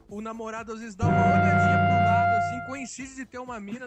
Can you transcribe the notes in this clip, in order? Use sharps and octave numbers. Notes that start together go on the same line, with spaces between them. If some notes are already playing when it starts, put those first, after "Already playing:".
G2 D#3 F#3 F5